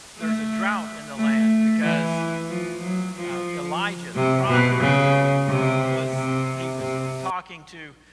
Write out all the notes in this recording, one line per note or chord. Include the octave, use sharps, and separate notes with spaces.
A3
A3
E3
F3
F#3
F3
C3
B2
C#3
C3
C3
C3